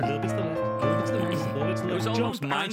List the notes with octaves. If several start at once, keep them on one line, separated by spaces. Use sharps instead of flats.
A2 F5
A2
D#5
A2
C5
A2
A2 D5
A2
C5
A2
A2
A2 D5
A2
A2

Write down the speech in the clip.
a little bit to the left, a little bit to the right, a little bit to the left. It was almost Jump, and.